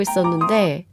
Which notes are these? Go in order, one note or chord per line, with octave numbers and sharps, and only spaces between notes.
G5 A#5
A#5 D6
C6 D#6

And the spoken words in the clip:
있었는데,